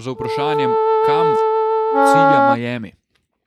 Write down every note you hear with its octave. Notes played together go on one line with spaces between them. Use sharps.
A4
C#4